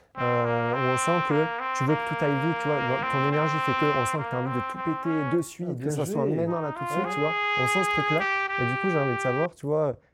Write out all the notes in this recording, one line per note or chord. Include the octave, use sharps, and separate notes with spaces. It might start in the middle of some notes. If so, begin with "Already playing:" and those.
C4
A#3
C4
A#3
C4
A#3
C4
C4
A#3
C4
C4
C#4
D#4
F4
G#4
G4
G4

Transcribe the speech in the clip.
euh, où on sent que tu veux que tout aille vite, tu vois. Ton énergie fait que on sent que tu as envie de tout péter de suite, Ah, que ça soit maintenant, là, tout de suite, Ouais. tu vois. On sent ce truc-là. Et du coup, j'ai envie de savoir, tu vois,